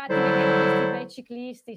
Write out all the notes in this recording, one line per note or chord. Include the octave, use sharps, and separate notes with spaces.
D3 F#3 G3 E4 A4 C5